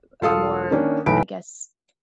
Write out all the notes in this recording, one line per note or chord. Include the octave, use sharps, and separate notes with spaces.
E1 F4 A4 F5 D#6
D#3 A#3 C#4 D4
B1 E3 A3 B5 D7